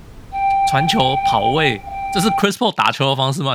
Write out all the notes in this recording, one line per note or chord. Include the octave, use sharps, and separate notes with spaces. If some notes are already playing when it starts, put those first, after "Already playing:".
G5
F5
G5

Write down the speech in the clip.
传球跑位，这是 Chris Paul 打球的方式吗？